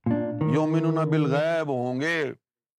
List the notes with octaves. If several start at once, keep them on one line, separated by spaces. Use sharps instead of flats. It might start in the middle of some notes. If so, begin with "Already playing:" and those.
A#2 D4
D#3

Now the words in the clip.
یومن بالغیب ہوں گے۔